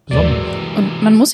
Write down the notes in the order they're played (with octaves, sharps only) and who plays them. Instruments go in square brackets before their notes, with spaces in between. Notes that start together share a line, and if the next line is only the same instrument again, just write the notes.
[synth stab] G1 D#2 D5 [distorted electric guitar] C3 E3 [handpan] F#3 G#3 A#4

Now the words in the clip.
besonders. Und man muss